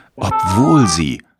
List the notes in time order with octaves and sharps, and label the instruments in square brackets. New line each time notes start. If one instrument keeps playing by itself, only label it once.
[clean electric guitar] C3
A4
D#4
G#4
G4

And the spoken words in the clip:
obwohl sie